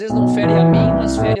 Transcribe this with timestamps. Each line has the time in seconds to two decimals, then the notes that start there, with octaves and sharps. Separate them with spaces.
0.10 B1
0.43 E3
0.72 C2
1.17 A2